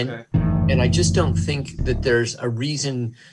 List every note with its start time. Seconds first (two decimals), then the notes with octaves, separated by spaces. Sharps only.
0.34 F#1 E2 A2 D#3
1.79 D1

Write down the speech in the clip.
and and I just don't think that there's a reason